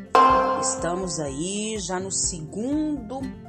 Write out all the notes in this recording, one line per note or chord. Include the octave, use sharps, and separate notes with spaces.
C4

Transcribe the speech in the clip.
Estamos aí já no segundo